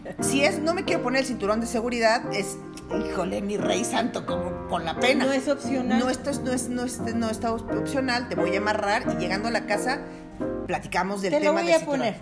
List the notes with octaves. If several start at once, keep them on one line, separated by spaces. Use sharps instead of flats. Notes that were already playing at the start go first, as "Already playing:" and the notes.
G2 D#3 G3 A#3
D#3 C4 D#4 A#4
F3 A#3 F4
D#3 C4 G4
G3 D#4 A#4
A#2 A#3 D#4
F2 F3 C4
A#2 A#3 G4 C5
G2 F3 A#3
C3 D#3 A#3
G2 G3 A#3 F4
D#3 C4 D#4 A#4
G3 D#4 C5
D#3 A#3 D#4
F3 D#4 A#4
A#2 G3 C4 D#4